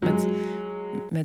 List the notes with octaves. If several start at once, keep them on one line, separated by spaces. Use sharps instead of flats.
F#3 G#3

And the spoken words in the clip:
met met